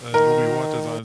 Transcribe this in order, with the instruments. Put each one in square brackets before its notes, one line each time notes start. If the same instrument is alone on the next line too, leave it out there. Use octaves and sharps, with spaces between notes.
[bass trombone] D#3 [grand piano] A#4